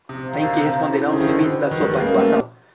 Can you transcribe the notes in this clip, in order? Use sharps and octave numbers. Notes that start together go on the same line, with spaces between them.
C3
C5 F5 A#5
D#3
D3
C3
C#4 E4 A4 C5
C#3
D#3
D3
F#4 B4 D#5
D#3
G3
G#3
A#3 C#4 F#4 A#4
A3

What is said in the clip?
em que responderão os limites da sua participação.